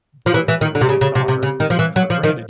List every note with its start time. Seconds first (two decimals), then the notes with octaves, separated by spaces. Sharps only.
0.26 F3
0.34 E3
0.48 E3
0.61 D#3
0.75 D3
0.81 C3
0.89 C#3
1.01 C#3
1.15 C3
1.28 C3
1.43 C#3
1.60 D#3
1.70 F3
1.79 E3
1.96 F#3
2.10 F3
2.24 D#3